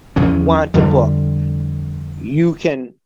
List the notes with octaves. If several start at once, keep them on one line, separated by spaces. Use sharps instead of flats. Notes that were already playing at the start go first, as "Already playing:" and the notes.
E2 F3 C#4
F2 D3 G3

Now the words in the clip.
want to book, you can.